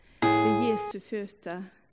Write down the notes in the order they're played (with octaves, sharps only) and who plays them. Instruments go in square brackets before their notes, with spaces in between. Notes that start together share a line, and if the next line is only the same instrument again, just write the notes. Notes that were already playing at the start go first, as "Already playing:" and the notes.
[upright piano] A2 [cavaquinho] G#4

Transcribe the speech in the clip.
ved Jesu føtter,